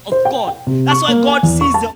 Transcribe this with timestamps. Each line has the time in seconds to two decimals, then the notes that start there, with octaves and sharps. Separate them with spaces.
0.12 C5
0.25 G5
0.47 G5
0.67 C3
0.91 C#6
1.08 A#3
1.28 G#5
1.43 E2
1.61 C#6
1.74 A5